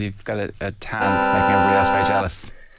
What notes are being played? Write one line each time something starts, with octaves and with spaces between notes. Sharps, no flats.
G3 C4 B4 G5 A5 F6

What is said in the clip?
You've got a, a tan that's making everybody else very jealous.